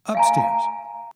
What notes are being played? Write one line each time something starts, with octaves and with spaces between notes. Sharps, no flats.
F5 G#5 A#5